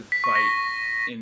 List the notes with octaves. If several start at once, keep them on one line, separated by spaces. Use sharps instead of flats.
B6
C#6
A#6